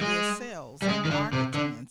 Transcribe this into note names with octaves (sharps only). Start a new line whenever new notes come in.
G#3
G3
G#3
D#3
D3
C3
D3